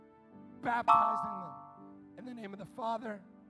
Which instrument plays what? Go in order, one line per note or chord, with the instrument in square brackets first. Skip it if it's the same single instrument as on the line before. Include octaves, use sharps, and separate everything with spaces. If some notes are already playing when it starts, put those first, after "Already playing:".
[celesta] F5 A5 A#5 C#6 D6 E6